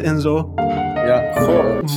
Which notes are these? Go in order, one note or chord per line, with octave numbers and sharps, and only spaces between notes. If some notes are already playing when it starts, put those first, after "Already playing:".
Already playing: F1 F2 D3
D#2 D3 G3 A#3 F5
F#5
D#5
D#5
C2 B2 G#3 D5
C#5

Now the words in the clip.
en zo. Ja, goh.